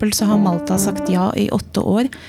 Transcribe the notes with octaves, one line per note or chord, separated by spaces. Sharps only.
D#4
E3 G#3 C#4 D4 F4 A4
D4
D#4
D2 D3 G3 D4
C#4
D4
E4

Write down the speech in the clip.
så har Malta sagt ja i åtte år